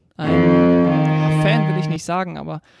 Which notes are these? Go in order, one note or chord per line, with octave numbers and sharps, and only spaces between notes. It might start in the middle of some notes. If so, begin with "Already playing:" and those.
F2
D#3